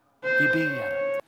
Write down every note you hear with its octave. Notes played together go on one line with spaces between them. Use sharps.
C5
C#5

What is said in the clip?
vi ber,